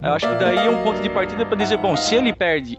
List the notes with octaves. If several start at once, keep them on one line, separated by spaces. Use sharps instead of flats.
A#3 D5 E5
A#3
D#5 F5
F#3
G2
G2
G2
G#2 E5 F#5
G#2
D#5 F5
G#2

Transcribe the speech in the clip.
Eu acho que daí é um ponto de partida para dizer, bom, se ele perde